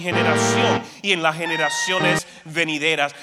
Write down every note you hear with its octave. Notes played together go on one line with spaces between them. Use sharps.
A2 G3 A#3
A5
A#5
D#3 G3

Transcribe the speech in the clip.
generación y en las generaciones venideras.